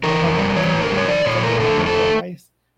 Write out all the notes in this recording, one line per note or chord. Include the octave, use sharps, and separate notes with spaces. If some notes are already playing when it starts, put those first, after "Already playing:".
E3 A#4
F2
G3
E3 C#5
A2
A#4
G3
C#5
F3 D5
A#2 C#5
A3 A#4
D3 A4
F2
A4
A3